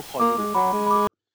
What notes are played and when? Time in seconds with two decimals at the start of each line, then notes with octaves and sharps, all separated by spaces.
0.20 A#3 D6
0.38 G#3
0.55 F#3 B5
0.73 G#3
0.87 B5
0.91 D6